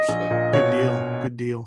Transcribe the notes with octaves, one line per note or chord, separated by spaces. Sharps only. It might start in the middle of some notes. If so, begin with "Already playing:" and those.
Already playing: D#5
A#1
A#2
B2 C#5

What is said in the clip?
So Good deal. Good deal.